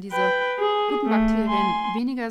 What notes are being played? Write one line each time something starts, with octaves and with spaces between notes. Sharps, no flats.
B4 G5
G#4
A3
G#5 C6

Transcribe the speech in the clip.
diese guten Bakterien weniger